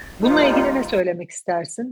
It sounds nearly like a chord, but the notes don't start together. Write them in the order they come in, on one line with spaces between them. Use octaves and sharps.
D#4 F4 F3 A#3 G3